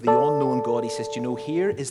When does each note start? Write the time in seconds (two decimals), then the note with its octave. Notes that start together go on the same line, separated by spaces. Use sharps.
0.07 A4 D5 A5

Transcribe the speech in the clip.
the unknown God, he says, You know, here is